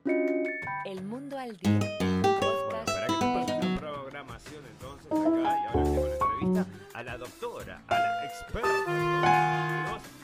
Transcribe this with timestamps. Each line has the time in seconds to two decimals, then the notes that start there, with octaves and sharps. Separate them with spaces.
0.06 C#4 D4 F4 F#4 D#5 C#7
0.46 A6 C#7
0.67 G5 B5 G6
1.64 G#2
1.81 D#5
2.00 F#2
2.24 G4
2.42 C#5
2.87 E5
3.09 E4
3.21 B3
3.48 D#4
3.62 F#3
5.11 D#4
5.25 E4
5.45 G#5
5.74 D2
5.97 C5
6.21 C#6
6.41 F#3
7.91 F5
8.63 G4 A5 D#6
8.86 D#3 F4
9.23 F#5 G#5